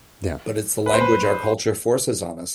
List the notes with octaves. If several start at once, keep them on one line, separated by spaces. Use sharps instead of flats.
B4
C5
B4